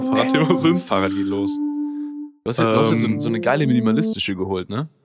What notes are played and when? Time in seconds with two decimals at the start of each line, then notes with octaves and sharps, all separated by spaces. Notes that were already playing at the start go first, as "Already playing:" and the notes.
Already playing: C4
0.92 D4
2.73 D3
3.09 D3
3.27 F3
3.45 G3
3.62 A3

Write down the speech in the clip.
Fahrradthema sind. Fahrrad geht los. Du hast dir, du hast dir so, Ähm, so eine geile minimalistische geholt, ne?